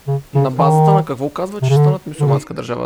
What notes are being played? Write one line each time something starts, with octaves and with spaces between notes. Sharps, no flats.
C#3
C#3
E3
D#3
C3
C#3
D3
D3
C#3